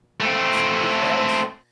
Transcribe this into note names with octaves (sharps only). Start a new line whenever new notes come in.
A3 C4